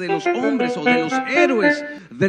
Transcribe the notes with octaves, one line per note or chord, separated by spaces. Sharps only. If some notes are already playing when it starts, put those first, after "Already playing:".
G4
F4
A3
B3
B3
C4
F4
D4